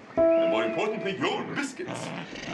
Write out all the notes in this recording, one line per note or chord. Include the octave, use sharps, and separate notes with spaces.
E4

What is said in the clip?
And more importantly, your biscuits.